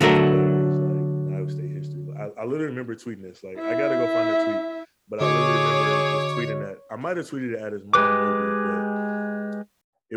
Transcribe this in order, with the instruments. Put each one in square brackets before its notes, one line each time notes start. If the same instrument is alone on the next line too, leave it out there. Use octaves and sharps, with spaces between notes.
[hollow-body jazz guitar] D3 F#3 A3 A#4
[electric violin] E4 E5
[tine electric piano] D3 F#4 D#5 [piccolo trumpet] G#4 [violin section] C#5 [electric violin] D6
[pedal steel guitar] G#3 G4 B4 D6